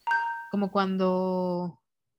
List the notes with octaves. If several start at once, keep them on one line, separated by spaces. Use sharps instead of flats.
A#5 G6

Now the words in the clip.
como cuando